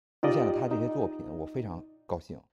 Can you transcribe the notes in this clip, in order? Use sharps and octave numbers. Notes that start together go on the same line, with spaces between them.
D#4 F4 G4 D5 D#5
D#4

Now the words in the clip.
出现了他这些作品，我非常高兴。